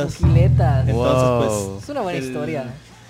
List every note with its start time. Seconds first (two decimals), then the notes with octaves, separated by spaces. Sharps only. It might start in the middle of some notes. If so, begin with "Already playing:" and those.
0.23 E2 B2 D3